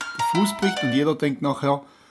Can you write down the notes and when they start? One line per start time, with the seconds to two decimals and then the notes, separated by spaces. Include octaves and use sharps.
0.01 F6
0.19 A#5
0.35 E4
0.62 F#5
0.76 D5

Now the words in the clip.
den Fuß bricht und jeder denkt nachher,